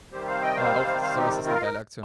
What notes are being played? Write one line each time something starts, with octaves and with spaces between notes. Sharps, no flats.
C3 D#3 G3 C4 G4 C5
C5 F5
D#5 G5
C5 F5
C5 F5
D#4 G4
F4 A#4
F5
A#4 D#5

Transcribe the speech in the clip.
Ja, Auch so ist das eine geile Aktion.